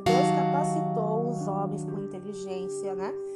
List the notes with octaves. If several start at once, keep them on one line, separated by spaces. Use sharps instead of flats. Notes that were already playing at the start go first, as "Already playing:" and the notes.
D#3 F#3 F#4 F5 A5